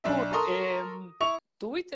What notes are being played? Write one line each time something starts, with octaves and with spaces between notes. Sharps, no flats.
B1 D4 E5
A4 A#4 A#5 C6 C#6 D#6
E4 C#6 F7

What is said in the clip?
Eh, tuviste